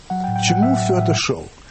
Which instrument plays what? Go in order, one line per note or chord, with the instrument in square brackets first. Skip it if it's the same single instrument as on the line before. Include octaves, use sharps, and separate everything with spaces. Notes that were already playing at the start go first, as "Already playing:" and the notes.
[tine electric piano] F#3 F#5
G5
A2
G5
A2 F#5
F#3 E5
A2
A2 E5